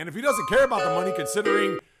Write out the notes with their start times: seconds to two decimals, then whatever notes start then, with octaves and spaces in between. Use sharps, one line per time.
0.25 C6 C#6 D#6 D7
0.77 A4 C#5 F#5 D#6 F#6
1.45 D#4 F4 G4 A#4 B4 D#6